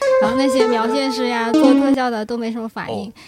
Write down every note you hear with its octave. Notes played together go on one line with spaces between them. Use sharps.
C#5
C5
A4
D#4
C#4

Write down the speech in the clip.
然后那些描线师呀、 做特效的都没什么反应。